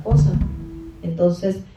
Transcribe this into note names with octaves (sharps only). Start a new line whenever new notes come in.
C#3
D3
D#3
A#3
E4